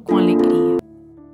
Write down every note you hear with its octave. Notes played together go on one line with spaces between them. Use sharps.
A#3 D4 F4 A4
C4 F4 A4